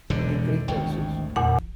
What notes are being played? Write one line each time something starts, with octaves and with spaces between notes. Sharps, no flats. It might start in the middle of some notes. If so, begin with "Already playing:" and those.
E1 F#2 D3
G#1 D2 A2 G5
E2 A#2 F#5